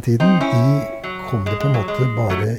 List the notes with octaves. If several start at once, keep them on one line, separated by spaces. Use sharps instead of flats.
C4 D#4
C#4 E4
F#3
G#3
G#3
F#3
G#3
F#3 A3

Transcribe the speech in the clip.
tiden de kom det på en måte bare